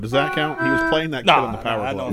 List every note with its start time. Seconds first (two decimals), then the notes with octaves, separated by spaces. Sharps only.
0.13 F#4 G5
0.57 E4 G6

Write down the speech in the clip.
Does that count? He was playing that kid Nah, on the power I glove.